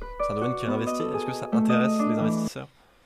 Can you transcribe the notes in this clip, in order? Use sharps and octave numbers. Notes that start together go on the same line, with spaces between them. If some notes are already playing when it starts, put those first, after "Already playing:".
B4
D5
F#4
B3
D#5
A4
G#4
A3
D#5
D4
E3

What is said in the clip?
c'est un domaine qui est investi Est-ce que ça intéresse les investisseurs?